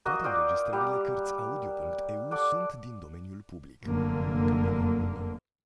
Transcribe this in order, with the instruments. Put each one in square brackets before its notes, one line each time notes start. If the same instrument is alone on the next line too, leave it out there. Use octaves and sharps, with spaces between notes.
[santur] A#3 F#4 D#5
F4 D5 G5 D#6
G3 F#5
A4 D5 F#5
[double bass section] F1 F#2 D3 A#3